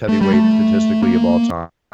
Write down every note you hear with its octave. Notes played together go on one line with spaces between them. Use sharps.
A3
G3
A3
A#3